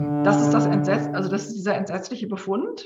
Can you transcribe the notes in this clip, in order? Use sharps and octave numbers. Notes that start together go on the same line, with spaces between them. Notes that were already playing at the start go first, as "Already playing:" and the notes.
Already playing: D3